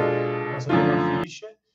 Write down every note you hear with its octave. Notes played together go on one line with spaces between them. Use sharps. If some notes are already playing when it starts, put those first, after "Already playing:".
Already playing: B2 G#3 D4 F4 A4
F#2 D3 F3 A3 F4